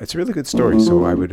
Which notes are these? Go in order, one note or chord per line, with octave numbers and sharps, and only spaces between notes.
A#1
A2
F3
F2
F#1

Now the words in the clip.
it's a really good story. So I would